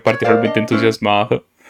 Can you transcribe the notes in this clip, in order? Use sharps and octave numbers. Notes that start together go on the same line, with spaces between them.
C#5
A#4 C5 D5 F5
D4 D#5
C#4 E4 F4 C5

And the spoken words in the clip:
particolarmente entusiasmato.